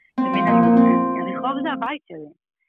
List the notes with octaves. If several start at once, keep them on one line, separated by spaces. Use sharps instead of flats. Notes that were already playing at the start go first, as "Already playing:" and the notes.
C4
F3
A#2
A#2
C4